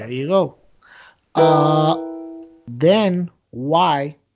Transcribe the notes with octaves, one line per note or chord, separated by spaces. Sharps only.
E4 A#4 B4 G5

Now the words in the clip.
There you go. Uh, then why